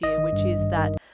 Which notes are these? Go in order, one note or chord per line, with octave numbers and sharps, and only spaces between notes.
G#1 D#5
D#3
G2
G#1
G#1
D#3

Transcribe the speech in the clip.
year, which is that